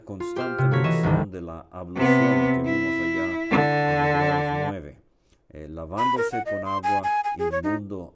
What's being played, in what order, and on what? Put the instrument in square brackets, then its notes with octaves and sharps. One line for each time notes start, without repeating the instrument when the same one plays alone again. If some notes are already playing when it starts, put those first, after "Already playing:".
[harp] F4
G4 C5 F6
C3
D3 A#3 F#4 C#5 B6
E3 D#5 C#6 E7
G1 C2 D3 D#3 G3
[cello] C3 B3
E4
D3
[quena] B5
A#4
F#5
D#5
C6
G#5
G#5
G#5
G#4
C#5
D#4